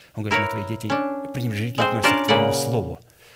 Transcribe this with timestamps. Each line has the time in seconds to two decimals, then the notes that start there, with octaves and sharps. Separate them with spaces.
0.31 E4 A#4 B4 C#5
0.90 C#4 D4
1.78 G#3 C4 C5
2.03 C#4 D4 F4 A#4 D5 A5
2.28 A#2 C#3 A#3 B4 D5 F#5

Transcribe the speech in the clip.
Он говорит, но твои дети пренебрежительно относятся к твоему слову.